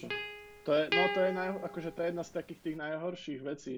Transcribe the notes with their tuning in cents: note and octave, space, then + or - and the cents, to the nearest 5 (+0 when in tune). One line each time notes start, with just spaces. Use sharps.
G#4 -5
G#4 -45